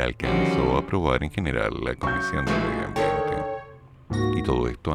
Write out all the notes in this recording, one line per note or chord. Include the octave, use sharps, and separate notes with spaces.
D3 D#3 F3 G3 C#4 F#4
F#3 C#6 G6
E3 G#3 A3 F4 F#4
D3 D#3 A4 C#5 G5
C#2 G#2 A#3 F#4 A#6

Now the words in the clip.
alcanzó a aprobar en general la Comisión del Medio Ambiente. Y todo esto